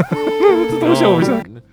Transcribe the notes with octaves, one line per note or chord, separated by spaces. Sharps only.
D4 A4
A#3
A#3 G4
G3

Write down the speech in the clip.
no to, to No, musiało być tak.